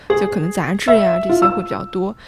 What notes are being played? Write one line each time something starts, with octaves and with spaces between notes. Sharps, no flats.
G#4
E5
F4
E6